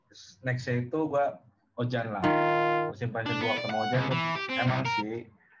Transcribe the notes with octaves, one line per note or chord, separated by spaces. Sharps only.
D#3 F4
D4
B3
D5
F#5
C#2
E3
G4
C4
C2
A#4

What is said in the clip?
nextnya itu gue Ojan lah. First impression gue ketemu Ojan tuh emang sih